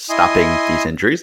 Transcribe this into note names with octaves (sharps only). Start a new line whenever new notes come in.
E4 D#5 G#5 C6 D#6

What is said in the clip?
stopping these injuries.